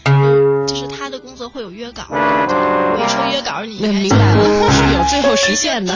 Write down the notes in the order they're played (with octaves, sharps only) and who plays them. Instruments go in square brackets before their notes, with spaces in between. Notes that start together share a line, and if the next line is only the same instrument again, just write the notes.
[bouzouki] C#3
[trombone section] D#2 C#3 A3 D4 B4
C#2 G2 F#3 D4 C5
C3 G3 A#3
[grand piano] G#1
G#3
C#2
G#5
C#5
A6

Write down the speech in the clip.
就就是他的工作会有约稿，就我一说约稿，你应该就明白了， 是有最后实现的。